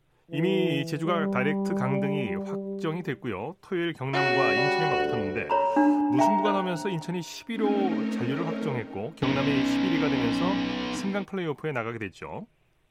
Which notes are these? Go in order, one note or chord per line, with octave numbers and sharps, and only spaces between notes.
E3
G3
C#3 F#4
G3
D2
C#5 A#5 B5
D4
E5 G5 A#5
C5
A3 C4 C#4 D#4 A#4
B3 C#4 D#4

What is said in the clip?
이미 제주가 direct 강등이 확정이 됐고요. 토요일 경남과 인천이 맞붙었는데 무승부가 나오면서 인천이 10위 잔류를 확정했고 경남이 11위가 되면서 승강 플레이오프에 나가게 됐죠.